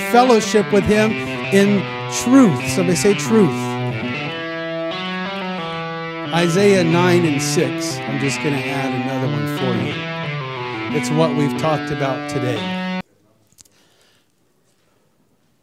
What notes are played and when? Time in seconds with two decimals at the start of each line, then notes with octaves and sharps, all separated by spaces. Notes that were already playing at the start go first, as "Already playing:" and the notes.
Already playing: G3
0.26 A3
0.43 G3
0.60 D3
0.71 C3
0.82 A2
0.94 C3
1.10 C3
1.26 C3
1.35 B2
1.44 C3
1.59 D3
1.68 C3
1.77 B2
2.60 C3
2.93 C3
3.09 D3
3.26 B2
3.92 A2
4.03 B2
4.14 D3
4.26 E3
4.91 F#3
5.26 G3
5.42 F#3
5.58 E3
6.25 D3
6.58 B2
6.75 B2
6.91 C3
7.08 B2
7.24 D3
7.58 E3
7.90 C3
8.07 A2
8.24 B2
8.57 C3
9.24 D3
9.57 F#3
9.75 C3
9.83 D3
9.91 E3
10.23 D3
10.41 C3
10.57 B2
10.74 A2
10.90 B2
11.56 D3
12.56 F#3